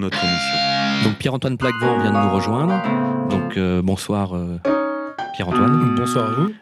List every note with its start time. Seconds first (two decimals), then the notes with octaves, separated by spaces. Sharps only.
0.12 C#2 F5
1.61 C6 D#6 F6 F#6
1.81 B2 A#3 C#4 F#4 A#4 G#5
2.14 C#5 F5 D#6
2.68 B4 F5 G5 C6
2.84 A2 C#3 B3 C4 E4
3.30 F3
4.65 C#4 D#4
5.18 G5
5.51 B2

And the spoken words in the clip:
notre émission. Donc Pierre-Antoine Plaquevent vient de nous rejoindre. Donc euh, bonsoir Pierre-Antoine. Bonsoir à vous.